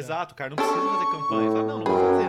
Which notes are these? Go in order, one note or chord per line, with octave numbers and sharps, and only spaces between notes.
C#4 D4 A4 C#6
A2
F#2 G#4 B4 G5